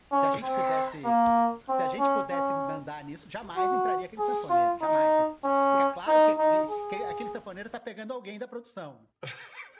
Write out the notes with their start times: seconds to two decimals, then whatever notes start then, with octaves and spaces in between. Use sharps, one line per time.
0.12 C#4
0.43 C4
1.05 A#3
1.69 C4
1.99 C#4
2.31 C#4
3.56 F#4
4.18 G#4
4.50 F4
4.81 D#4
5.44 C#4
6.08 D#4
6.38 D#4
6.69 G#4